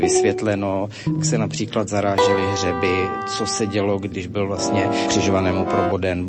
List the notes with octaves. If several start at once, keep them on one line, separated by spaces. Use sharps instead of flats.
F#4
D#3
G4 B4
G3 A#3 C#4 E4
G3 G#3 E4 F#4
E4 F4 C5 D#5 F5 F#5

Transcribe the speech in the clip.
vysvětleno, jak se například zarážely hřeby, co se dělo, když byl vlastně křižovanému proboden